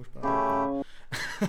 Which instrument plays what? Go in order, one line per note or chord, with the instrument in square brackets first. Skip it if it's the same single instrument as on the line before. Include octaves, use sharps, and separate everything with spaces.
[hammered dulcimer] C#3 G#5 [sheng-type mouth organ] A3 G4 [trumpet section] B5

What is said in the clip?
už právě vypnul.